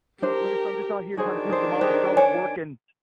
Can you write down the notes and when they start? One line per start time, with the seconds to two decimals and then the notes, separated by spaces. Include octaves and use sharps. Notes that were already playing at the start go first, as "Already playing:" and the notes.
0.22 D4 G4 A#4 C5
1.17 D#3 D4 F#4 G#4 C5
1.50 G#4 C5
1.81 G4 G#4 A#4 C5
2.17 C#5 G#5